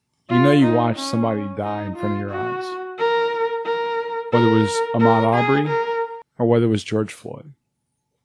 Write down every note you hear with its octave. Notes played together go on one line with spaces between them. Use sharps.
F4
D#4
C#4
D#4
F4
F#4
A#4
A#4
A#4
A#4
G#4
A#4